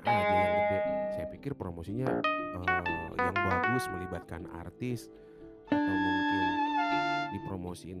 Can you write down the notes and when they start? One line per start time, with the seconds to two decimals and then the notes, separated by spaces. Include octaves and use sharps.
0.07 D#5 G#5
2.07 A#1
2.24 D#5
2.68 F#4
2.86 A5
3.19 B3
3.36 F4
3.51 B3
3.64 F#4
5.72 D4 A5 G#6
6.79 F5